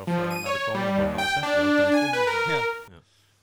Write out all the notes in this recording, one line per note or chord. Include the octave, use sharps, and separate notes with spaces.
F3
D#7
C#5
G3
D#2
G5
D4
G#5
B4
A#4